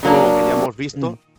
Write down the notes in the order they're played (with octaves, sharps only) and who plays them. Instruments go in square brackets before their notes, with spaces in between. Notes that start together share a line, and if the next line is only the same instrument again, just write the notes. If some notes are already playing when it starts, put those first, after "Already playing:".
[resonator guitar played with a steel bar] C#3 F#3 A#3 D4